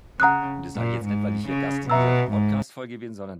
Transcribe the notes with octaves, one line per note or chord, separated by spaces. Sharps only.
C#3 F#5 A#5 D#6 F#6
A#2
G#2
C#3
B2 E5 A#5 E6
G#2